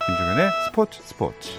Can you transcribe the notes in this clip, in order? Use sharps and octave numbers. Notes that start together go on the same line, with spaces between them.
E5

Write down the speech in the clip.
김종현의 스포츠 스포츠.